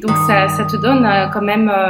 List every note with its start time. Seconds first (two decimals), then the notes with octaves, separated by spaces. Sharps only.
0.08 G2 D#3 D#6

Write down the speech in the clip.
Donc, ça, te donne quand même,